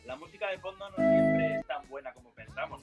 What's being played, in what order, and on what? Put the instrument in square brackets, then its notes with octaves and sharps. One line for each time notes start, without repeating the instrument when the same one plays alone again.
[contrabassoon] G#1 [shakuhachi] E5